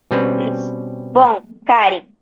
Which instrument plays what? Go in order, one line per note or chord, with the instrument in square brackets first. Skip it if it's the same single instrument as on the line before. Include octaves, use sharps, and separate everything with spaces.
[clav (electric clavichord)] B2 G3 C4 C#4 B4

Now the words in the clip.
Isso. Bom, Karen,